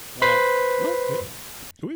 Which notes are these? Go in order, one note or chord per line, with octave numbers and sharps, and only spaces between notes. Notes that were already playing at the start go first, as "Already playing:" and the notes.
B4 C5 B5 C6 B6 C7